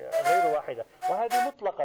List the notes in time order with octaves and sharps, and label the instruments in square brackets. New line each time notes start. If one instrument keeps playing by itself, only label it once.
[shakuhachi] E5
F5
F#5
F#5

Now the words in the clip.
غير واحدة. وهذه مطلقة